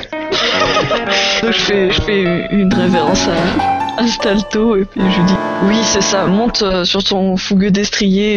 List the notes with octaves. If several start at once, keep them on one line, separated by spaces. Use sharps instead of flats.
D#4
A#3
F#2
G#4
A#3
G3
F#3
C2
D#3
E5
A#2
G#5
F#2
F#1
G5
A5
D5
A#2 D#3 F3 A3 D4 E4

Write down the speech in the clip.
Donc je fais, une révérence à, à Stalto et puis je dis oui c'est ça, monte euh, sur ton fougueux destrier